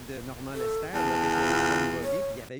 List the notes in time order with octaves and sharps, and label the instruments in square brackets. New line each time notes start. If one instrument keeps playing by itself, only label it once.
[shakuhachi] A4
[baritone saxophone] E2 [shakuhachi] A5
[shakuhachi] F4
C#5